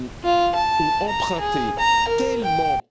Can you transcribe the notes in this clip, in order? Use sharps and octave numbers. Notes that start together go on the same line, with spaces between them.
F4
A5
A#5
G#4
A#5
A#4
G5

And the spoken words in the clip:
ont emprunté tellement